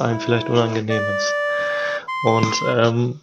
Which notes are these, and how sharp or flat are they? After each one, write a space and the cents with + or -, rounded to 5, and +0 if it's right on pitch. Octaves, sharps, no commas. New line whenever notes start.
E4 -10
D5 -5
C6 -10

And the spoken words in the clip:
einem vielleicht unangenehm ist. Und ähm,